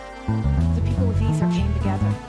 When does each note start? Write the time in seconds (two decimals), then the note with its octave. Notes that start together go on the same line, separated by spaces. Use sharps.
0.28 A2
0.44 C#2
0.57 E2
0.81 F#1
0.98 F#2
1.14 F#1
1.28 D#3
1.42 F3
1.58 D#1
1.85 G2
2.01 G#2